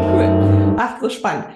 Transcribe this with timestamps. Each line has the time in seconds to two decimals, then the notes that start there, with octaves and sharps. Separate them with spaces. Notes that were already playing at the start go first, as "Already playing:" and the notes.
Already playing: F#2 D#3 A3 C4
0.41 G2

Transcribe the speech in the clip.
Cool. Ach, so spannend.